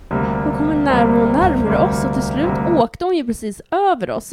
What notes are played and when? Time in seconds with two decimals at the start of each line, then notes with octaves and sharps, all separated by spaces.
0.11 D2 C3 G3 A#3
0.89 D2 C3 G3 A#3
1.66 D2 C3 G3 A#3
2.44 D2 C3 G3 A#3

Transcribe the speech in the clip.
hon kommer närmare och närmare oss och till slut åkte hon ju precis över oss.